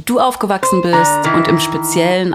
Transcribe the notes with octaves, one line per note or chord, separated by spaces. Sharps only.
C5
D3 A#5
D#3 E3 E4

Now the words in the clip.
du aufgewachsen bist und im Speziellen